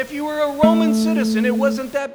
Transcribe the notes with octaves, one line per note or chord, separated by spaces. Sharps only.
A3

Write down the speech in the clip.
if you were a Roman citizen, it wasn't that